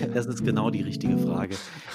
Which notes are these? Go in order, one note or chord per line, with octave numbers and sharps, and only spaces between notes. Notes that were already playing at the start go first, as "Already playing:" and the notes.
Already playing: A#2 G3 A#3 C4
C#3 E3 A3
C#3 F#3 A3 B3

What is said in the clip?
Das ist genau die richtige Frage.